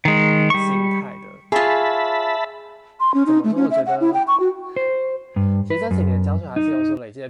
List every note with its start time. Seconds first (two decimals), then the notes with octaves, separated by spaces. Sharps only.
0.05 D#3 G#3
0.50 G3 C#6
1.52 F4 G#4 C#5 E5 A5 B5
3.00 C6
3.14 C#4
3.26 D#4
3.44 A3
3.56 C#4
3.71 E5
3.86 F#5
4.01 E4
4.14 G5
4.27 C#6
4.40 F#4
4.76 C5
5.36 G2
5.70 B4
5.91 F#2
6.56 D#4